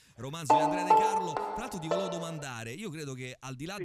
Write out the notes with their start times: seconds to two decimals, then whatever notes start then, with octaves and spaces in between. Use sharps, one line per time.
0.50 D4 D#5 A5
0.90 G3 A4 A5
1.37 G#3
1.91 D5 E5